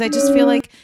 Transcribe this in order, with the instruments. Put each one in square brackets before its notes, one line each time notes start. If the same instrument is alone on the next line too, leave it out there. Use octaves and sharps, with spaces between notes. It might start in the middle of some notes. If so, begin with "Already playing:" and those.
[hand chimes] D4
C#5
C#4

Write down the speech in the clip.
I just feel like,